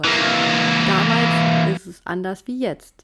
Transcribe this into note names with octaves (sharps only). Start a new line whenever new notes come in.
E3 A#3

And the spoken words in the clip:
Also damals ist es anders wie jetzt.